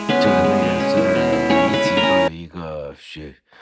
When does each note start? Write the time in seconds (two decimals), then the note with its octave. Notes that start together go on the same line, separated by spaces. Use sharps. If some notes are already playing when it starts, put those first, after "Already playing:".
Already playing: G#3 E4
0.09 B3 C#4 B4
0.27 G#3
0.44 G#3
0.62 B2
0.80 C#4
0.97 E4
1.15 B2
1.33 E4
1.50 C#4 E4 C#5
1.68 C#4
1.73 B4 B5
1.85 E4
1.97 A#4 A#5
2.03 C#4